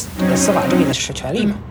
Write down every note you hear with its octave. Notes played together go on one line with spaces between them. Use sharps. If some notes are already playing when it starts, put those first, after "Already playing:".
F#3 C4 C#4 D#4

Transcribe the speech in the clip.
这个司法正义的权利嘛。